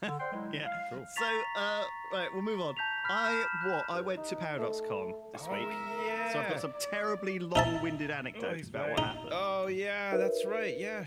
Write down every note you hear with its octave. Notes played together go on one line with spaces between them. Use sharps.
D3
C5 D5 F#5 G5 C6
F#3 G#3 E4
F5
A#5 C#6 A6 B6 F7
A5 G6 B6 F7
B5 F6 B6
A5 E7
F#6
G2
D#4
A3
A#4 E5
D5
D#4 E5 A5
D#4
D#4 F#4 A#4 B4 C#5 E5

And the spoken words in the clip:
yeah. Cool. So, uh, right, we'll move on. I what? I went to Paradox Con this Oh week. Oh yeah. So I've got some terribly long-winded anecdotes Oy about what happened. Oh yeah, that's right. Yeah.